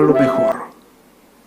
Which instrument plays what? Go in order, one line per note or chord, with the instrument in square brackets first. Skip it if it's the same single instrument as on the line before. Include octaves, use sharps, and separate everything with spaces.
[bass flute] G4
C4
E5